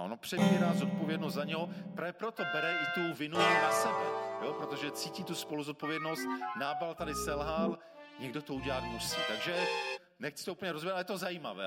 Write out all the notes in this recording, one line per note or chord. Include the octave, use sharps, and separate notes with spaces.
C#2 F3 G3 F4
C5 F5
A2 G3
D6 D#6 A#6 C#7
C4 F#4 A#5 D6 G6 B6
F#5 G#5 C6 E6 F#6
F#5
B1 G#4 D#6
G3 A3 B3 F4
D4
A#1 F4 A5
B4 D#5 E5 G5 C6 G6
G4 A#4 C5 G#5 A5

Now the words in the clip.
Ono přebírá zodpovědnost za něho, právě proto bere i tu vinu na sebe, jo? protože cítí tu spoluzodpovědnost, nábal tady selhal, někdo to udělat musí. Takže nechci to úplně rozvědět, ale je to zajímavé.